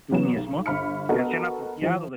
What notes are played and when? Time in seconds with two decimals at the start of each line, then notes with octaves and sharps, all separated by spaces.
0.11 E3 F#3 B3 E7
0.36 B1
0.66 G1 B5 F6 C#7
1.09 B3 F#4 A4 A#4 D#5
1.82 E3 F3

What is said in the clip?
tú mismo, que se han apropiado de